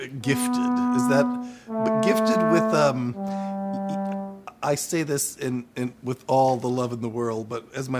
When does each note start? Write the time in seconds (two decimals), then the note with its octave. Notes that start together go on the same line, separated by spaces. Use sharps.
0.23 B3
1.69 A3
3.13 G3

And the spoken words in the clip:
gifted. Is that but gifted with um I say this in, in with all the love in the world, but as my